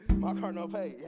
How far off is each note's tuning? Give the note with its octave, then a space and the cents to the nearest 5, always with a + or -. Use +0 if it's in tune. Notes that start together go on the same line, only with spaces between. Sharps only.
G3 +0 E4 -15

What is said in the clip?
My car no pay.